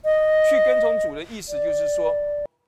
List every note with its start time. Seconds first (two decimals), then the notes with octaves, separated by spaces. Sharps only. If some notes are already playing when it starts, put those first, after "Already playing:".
0.05 D#5
1.49 D5